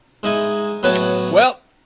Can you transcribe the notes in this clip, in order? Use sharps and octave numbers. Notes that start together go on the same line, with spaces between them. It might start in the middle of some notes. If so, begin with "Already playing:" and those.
G#2 D#4 E4 G#5
A2 F#3 B3 B4 C#5 A5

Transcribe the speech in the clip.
well,